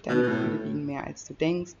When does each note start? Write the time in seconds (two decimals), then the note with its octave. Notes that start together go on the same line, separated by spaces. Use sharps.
0.09 B2
0.23 B2
0.28 A2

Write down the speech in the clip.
Deine Gefühle wiegen mehr als du denkst.